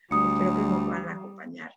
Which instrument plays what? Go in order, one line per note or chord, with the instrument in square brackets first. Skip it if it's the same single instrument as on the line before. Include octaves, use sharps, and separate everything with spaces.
[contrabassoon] D2 [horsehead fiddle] G3 [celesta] D#6 C#7